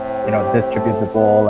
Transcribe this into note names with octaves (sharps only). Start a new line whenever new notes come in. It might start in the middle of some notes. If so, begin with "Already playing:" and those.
Already playing: A2 C4
G3 G4
A3 A4
B3 B4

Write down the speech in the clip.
you know, distribute the ball.